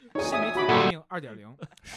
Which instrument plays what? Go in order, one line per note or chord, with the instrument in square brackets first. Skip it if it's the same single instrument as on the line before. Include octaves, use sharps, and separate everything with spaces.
[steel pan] D#4 G#4 [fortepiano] C#5 G#5
[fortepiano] E5 [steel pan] G#5 D#6
[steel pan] F#4 B5 D6
[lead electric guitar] A#2 G3 [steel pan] A4 [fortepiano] F#5 B5 C6